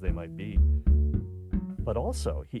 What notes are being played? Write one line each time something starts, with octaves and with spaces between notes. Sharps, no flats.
E3
D2
D2
F#2
F#3
D2